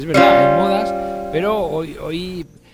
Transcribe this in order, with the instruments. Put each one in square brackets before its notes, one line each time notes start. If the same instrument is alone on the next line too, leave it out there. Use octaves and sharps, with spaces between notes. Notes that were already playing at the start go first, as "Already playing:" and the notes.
[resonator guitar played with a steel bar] G3 C#4 F4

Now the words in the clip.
Es verdad, hay modas, pero hoy, hoy